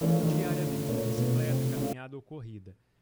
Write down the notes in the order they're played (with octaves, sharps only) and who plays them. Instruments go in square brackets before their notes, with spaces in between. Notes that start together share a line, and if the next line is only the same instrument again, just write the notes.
[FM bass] E3 [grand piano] A3 D4 F4 A#4 C#5
[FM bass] D#3
D3
C#3
[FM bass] A#2 [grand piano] A3 D4 F4 A#4 C#5
[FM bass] B2
C3
[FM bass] C#3 [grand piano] A3 D4 F4